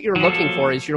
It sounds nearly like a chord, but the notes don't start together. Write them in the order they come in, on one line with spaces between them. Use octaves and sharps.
F#3 F3 A4 A#3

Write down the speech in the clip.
you're looking for is you're